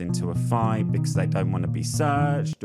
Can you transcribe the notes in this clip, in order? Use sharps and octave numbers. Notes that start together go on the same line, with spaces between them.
B2 F3
B2
B2 F#3
F3
B2
D#3
A#2 D#3
A#2
A#2
A#2
D3
A#2 D#3